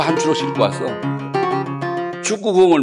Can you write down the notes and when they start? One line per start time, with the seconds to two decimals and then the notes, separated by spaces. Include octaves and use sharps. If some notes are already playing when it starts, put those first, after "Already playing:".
0.09 F3 B4
0.17 A#4
0.24 F3
0.40 C#3
0.55 C#3
0.72 F3
0.87 G#3
1.03 C#3
1.19 C#3
1.34 F3 G4
1.43 F#4
1.51 C#3 G4
1.66 C#3
1.81 F3 F4
1.97 F3
2.13 F3